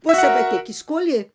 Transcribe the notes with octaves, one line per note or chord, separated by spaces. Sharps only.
F#4 A#4 E5 F#5